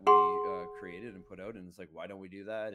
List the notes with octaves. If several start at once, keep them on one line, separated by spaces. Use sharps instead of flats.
G#4 F#5 C6